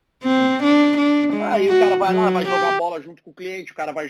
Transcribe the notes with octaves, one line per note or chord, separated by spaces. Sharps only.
C4
D4
D4
G#3
F#4
F#3
G4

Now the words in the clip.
Sim. Aí o cara vai lá, vai jogar bola junto com o cliente, o cara vai